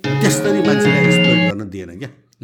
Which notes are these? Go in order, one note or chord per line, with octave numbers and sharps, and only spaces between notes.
C#3
D#2
C#4
G#3
C#3 F3
D#2
C#4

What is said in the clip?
त्यस्तरी मान्छेलाई एक्सप्लोइट गर्न दिएन क्या।